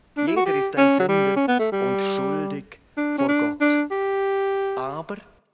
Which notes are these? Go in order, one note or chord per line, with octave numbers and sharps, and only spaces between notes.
D4
E4
F#4
G4
C#4
F#3
G3
C#4
B3
A3
G3
D4
C#4
D4
D4
G4